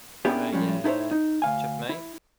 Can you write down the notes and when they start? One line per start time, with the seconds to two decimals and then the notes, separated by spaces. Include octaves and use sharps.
0.25 B3 C#4 D4 E4 G4 G#4
0.52 F3 G3 G#3 C#4
0.84 D#4 E4 A4 C5 C#5
1.11 D#4
1.42 D2 F5 G#5
1.89 E4